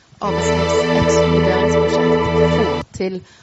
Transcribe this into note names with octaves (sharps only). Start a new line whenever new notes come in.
E2 A4 D5 B5